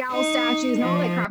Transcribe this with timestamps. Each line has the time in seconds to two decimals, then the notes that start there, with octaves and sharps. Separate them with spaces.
0.11 D#4
0.80 F3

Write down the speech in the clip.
owl statues and all that crap.